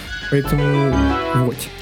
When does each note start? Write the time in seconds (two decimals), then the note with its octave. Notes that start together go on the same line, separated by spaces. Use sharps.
0.07 F#6 G#6
0.44 G1 D3 A4
0.58 G4 B4
0.74 E4 D6
0.91 C#2 G#2 C#4 B4 G6
1.09 E4 F#4 B4 E5